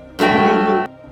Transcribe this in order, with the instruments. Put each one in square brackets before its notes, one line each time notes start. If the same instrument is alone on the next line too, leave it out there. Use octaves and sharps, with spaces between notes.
[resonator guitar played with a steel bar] G2 F#3 A3 F#4 G5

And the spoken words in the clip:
नहीं।